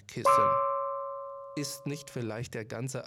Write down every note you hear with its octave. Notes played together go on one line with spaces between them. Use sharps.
C#5 C6 D6 E6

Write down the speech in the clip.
Kissem? Ist nicht vielleicht der ganze